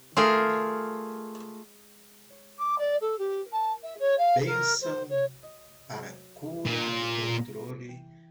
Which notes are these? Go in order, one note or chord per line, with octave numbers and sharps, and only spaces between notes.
A3 F4 G#4 A#4
D6
D5
A4
G4
A5
E5
C#5
F5
A#4
C5
C#5
A#2